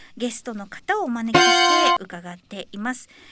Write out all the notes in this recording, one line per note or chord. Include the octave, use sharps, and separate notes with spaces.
F4 F#5 C6 G6